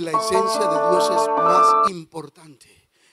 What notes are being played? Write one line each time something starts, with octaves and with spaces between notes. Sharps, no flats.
A3 C#6
A3
D4
D4
A3
A3
D4 D6
E6
D4 D6
E6